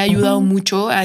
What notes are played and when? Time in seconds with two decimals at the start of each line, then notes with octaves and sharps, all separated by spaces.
0.09 F3
0.16 A#2
0.23 C4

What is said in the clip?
ha ayudado mucho a